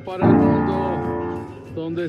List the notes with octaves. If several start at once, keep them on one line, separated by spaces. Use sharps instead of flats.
F2 A#2 D3 G3